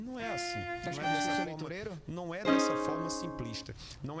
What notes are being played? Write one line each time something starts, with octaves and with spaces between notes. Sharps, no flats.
F4
D4 G5
C#4 D#4 G#4 C5